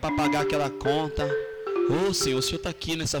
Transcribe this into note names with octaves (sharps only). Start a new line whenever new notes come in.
D4
D4
G4
A4
C5
A4
G4
F4
G4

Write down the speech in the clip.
para pagar aquela conta. Oh Senhor, o Senhor está aqui nessa